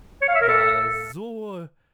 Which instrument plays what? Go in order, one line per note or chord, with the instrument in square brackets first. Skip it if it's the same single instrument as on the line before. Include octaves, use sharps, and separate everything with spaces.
[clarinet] C#5
F5
E5
A#4
A4